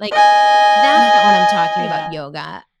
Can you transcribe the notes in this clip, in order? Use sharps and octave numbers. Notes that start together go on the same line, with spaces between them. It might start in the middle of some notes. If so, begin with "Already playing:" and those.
D#5 G#5